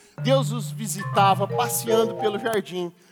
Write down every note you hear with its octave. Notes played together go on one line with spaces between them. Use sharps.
D3
C3 C6 C#6 A6
B2 E3 F3 G#3 D6
A#4 D5 G#5
F4 A#4 C5 E5 A#5
D#5 G5